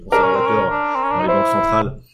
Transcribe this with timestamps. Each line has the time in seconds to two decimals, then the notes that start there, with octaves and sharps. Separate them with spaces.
0.12 D4 A#4
0.24 C#4
0.36 C4
0.47 C#4
0.70 D4
0.95 C4
1.04 C#4
1.12 D4
1.20 D#4
1.27 E4 C5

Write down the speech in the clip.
conservateurs dans les banques centrales